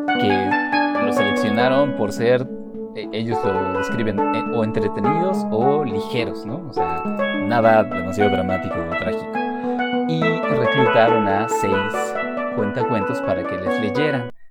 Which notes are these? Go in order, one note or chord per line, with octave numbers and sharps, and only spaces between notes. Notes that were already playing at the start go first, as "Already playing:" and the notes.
Already playing: D4
F#5
B3
G#5
D4
A5
D4 G#5
D5
B3
C#5
B3
C#5
G#3 B4
C#4
G#3
A3
A3
E4
F#4 A4
B4
A4
C#4
B4
G#3
D4 A4
A3
A3
G#3 G#4
G#3
F#4
A3
E4
E4
F#4 A4
G#3
C#5
D4
B3 E5
B3 E5
B3 F#5
E4 E5
D5
E4
E5
A3
B3 G#5
B3
F#5
B3
A3 E5
D5
A3
C#5
A3 A4
B4
E4 A4
A4
E4
A4
A3
B4
F#4 D5
E5
B3
D5
B3
B4
E4 A4
B4
C#4
C#5
E4
D5
B3 C#5
F#4 B4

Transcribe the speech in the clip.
que lo seleccionaron por ser, e, ellos lo describen eh, o entretenidos o ligeros, ¿no? O sea, nada demasiado dramático o trágico. Y reclutaron a seis cuentacuentos para que les leyeran